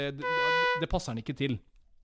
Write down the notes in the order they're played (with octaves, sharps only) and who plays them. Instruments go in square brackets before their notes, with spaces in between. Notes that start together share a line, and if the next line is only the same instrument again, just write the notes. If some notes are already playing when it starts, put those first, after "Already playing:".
[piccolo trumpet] B4